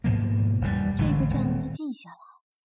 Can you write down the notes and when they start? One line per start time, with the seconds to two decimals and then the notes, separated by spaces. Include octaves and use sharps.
0.04 G#2 B2 F3 A#3
0.61 E1 D#2 A#2 G3
0.98 A1 D3 F#3 G#3
1.30 D#1 C4